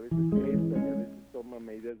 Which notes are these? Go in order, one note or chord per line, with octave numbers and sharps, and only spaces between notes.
E3
G#3 C#4
E3
G#3 C#4